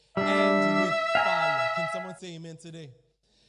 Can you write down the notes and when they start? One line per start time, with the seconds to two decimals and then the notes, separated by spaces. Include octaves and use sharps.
0.17 G3 D4 E5
1.15 F5 G#5 A#5